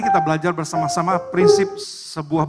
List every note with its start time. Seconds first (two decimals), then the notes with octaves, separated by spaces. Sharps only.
0.02 G5
0.75 F5
1.11 C5
1.41 G#4
1.47 G4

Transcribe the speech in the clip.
kita belajar bersama-sama prinsip sebuah